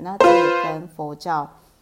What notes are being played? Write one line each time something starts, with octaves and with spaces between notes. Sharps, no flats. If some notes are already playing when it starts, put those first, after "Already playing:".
F4 B4 C5